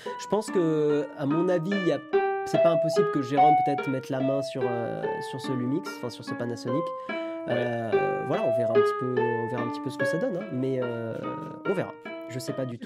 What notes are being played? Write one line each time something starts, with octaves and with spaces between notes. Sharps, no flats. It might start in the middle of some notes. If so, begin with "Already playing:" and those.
B4
D4
A#4
D#4
D5
G4
E5
G#4
F#5
A#4
E5
G4
A4
D4
A#4
C#4
C5
E4
D5
G4
E5
G#4
A4
D4
C#5
E4
A#4
D#4
A#4
E4
D#5